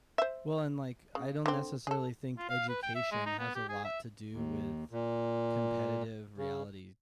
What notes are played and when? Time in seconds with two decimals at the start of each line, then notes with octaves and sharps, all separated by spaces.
0.18 C5 E5
1.15 C#3
1.46 D3 C4
1.87 G#4 A4
2.38 F4
2.50 F5
2.69 B4
2.83 G5
2.95 E5
3.11 G#3
3.26 D#4
3.39 B3
3.55 G4
3.69 G#4
3.84 E5
4.32 D#2
4.91 A#2
6.38 C#3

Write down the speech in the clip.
Well, and like I don't necessarily think education has a lot to do with competitive reality